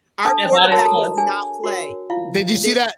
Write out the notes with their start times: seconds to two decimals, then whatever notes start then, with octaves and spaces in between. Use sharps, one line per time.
0.25 D4 A4 A5
0.71 F#4 A#4 C#5 A5
0.79 A#5
0.85 A4 A5
1.17 D4 G#4 G#5
1.64 F#4 A#4 C#5
2.10 E4 F4 F5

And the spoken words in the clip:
Our Yeah, quarterback does not play. Did you see that?